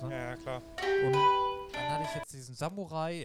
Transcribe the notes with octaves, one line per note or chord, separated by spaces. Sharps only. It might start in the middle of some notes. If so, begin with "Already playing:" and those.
Already playing: E4
F#4
G4
B4
D4
E4